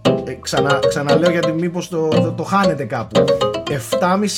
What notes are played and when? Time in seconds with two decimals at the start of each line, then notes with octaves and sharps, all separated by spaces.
0.05 C3 E3 G#3 C4 E4 G4
0.57 G4 A#4
0.70 G#4 C5
0.83 A#4 C#5
1.09 E3 A#3 C#4 A#4 C#5
1.26 C5 E5
1.43 C5 E5
2.12 A#2 F3 C4
2.64 C#5 F5
3.15 C#3 G3 A#3 C5 E5
3.28 A#4 C#5
3.41 G#4 C5
3.54 E4
3.67 F4
3.92 C5 E5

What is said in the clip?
Ε, ξανα, ξαναλέω γιατί μήπως το, το, το χάνετε κάπου. 7,5